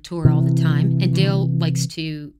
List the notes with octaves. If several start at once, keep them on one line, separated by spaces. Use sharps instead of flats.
C3 E3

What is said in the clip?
tour all the time. And Dale likes to